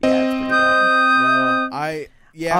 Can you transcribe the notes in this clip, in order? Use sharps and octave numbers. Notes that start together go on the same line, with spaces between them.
C4 D#5
D#6 G6